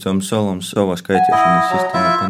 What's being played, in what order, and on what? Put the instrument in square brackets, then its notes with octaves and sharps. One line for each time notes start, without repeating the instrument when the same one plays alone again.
[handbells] F#5 [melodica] G#5
[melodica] E4 D#5
F#3 A#5
E4 F4 E5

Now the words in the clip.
tom solam savā skaitīšanas sistēmu pa